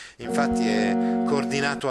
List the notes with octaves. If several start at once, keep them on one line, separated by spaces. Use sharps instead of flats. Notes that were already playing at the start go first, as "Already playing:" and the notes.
F#3 A#3